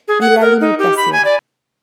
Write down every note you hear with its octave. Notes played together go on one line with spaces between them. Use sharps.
G#4
F#5
A#4
D#4
G4
B5
G#5
D5